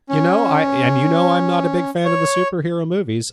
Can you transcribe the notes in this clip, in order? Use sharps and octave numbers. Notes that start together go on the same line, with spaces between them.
C#4
C#5